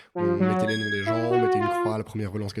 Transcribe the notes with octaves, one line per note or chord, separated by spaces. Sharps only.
F3
F#3
G#6
E4
F#4
F4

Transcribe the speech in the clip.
On mettait les noms des gens, on mettait une croix à la première relance qui